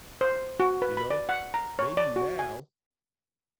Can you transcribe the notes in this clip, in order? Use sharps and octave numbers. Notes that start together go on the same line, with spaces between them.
C5
F#4
B4
B5
D5
F#5
A#5
C#5
D5
F#4
G#5